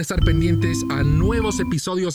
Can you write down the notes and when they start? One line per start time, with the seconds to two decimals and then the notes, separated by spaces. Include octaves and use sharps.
0.17 A2
0.22 G#2 E4
0.61 C4
1.01 F2
1.12 E2
1.22 F2
1.42 B3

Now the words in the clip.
estar pendientes a nuevos episodios